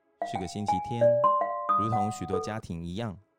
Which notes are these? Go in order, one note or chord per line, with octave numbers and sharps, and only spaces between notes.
F5
G5
G#5
D5
C6
F5
D#6
F#5
A4